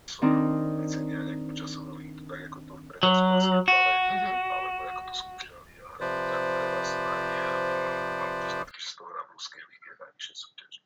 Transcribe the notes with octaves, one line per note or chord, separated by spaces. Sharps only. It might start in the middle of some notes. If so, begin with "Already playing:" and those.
D#3 C4 D4 D#4
F#3
F#4
C3 F3 B4 C5 D5